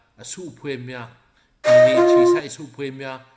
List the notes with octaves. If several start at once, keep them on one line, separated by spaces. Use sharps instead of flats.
D#5
F4